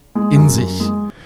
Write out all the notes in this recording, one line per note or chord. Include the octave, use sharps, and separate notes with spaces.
G#3
F#2
F#2
G#3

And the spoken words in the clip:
in sich.